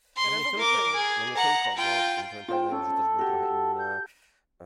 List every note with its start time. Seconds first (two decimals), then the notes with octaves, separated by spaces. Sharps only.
0.17 C6
0.58 A#4 D6
0.94 G#4
1.36 F#5 A#5
1.77 F4 G5
2.48 F4 C5 G5
2.71 C#4 A4
3.18 F#4 G4
3.79 G6